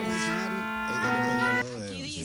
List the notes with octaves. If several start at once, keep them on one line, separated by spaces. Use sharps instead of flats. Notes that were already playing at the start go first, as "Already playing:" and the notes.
Already playing: A3
E4
F4
B3 A#4
B4